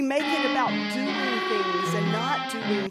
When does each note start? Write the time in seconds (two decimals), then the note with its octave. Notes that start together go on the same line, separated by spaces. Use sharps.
0.21 D4 G#5
0.67 G#3
1.07 F#4 G4
1.86 E3
2.06 C4
2.61 C#2 G#3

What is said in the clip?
make it about doing things and not doing